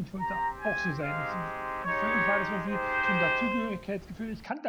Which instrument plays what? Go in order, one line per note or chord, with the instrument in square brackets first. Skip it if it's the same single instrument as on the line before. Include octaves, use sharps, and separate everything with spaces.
[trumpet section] C4 G4 A#5
G#5
G#3 C4 D#4 G4 F5
G#3 D#4 G4 C#5
G#3 D#4 G4 C5